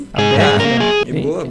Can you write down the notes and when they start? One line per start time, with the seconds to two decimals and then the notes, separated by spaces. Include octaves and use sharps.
0.18 G#2 G#4
0.34 G#2
0.40 G#4
0.50 G#2
0.60 A#3 A#4
0.80 G#4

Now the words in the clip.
Tá bem Ah. aqui, ó. De Bem boa, aqui.